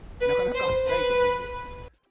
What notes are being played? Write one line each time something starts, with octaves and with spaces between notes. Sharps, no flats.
B4
C5
B4